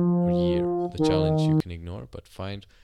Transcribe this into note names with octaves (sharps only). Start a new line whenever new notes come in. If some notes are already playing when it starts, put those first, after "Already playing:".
Already playing: F3
D#3